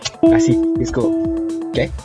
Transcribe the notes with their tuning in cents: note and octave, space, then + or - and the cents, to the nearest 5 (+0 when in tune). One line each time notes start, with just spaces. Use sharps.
E4 -5
E4 -5